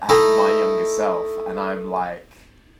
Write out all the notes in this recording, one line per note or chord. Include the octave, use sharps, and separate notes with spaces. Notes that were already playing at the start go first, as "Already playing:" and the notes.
A3 D#4 E4